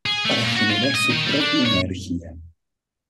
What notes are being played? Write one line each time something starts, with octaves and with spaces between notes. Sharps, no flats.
G#4
A3
A#2
F#4
F4
G#5
D#5
D#3
G3
D4
C#5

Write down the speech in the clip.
para generar su propia energía.